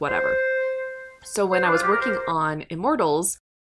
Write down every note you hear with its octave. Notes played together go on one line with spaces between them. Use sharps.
C5
C5
D4
F4
G4
A#4
C5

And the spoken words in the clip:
Whatever. So when I was working on Immortals,